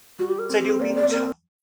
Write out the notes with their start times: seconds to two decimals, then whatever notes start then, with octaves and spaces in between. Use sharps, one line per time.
0.19 G3 F#4
0.29 G4
0.39 A#4
0.50 C4
0.60 G4
0.65 C4
0.70 A4
0.80 A#3 D5
0.90 C4
0.95 D5
1.01 C4
1.08 A#3
1.11 C4 A#4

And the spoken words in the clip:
在溜冰场，